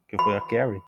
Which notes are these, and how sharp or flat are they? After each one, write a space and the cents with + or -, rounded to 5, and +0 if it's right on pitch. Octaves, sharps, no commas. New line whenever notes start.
B5 +15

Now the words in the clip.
Que foi a Carrie.